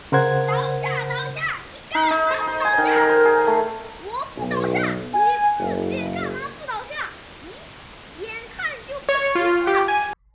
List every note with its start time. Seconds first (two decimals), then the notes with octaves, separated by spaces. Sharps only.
0.12 C#3 A#4 C5 F#5 G#6
1.95 D#4
2.11 D#4
2.31 C5
2.47 C5
2.65 G#5
2.78 D#3
2.96 A#4
3.09 C5
3.25 G#4
3.47 A3
4.36 B1
5.13 G#5
5.59 F#1
9.09 C#5
9.35 F4
9.67 G4
9.88 G#5